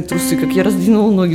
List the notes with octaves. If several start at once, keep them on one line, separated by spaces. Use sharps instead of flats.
C4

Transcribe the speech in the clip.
трусы, как я раздвинула ноги.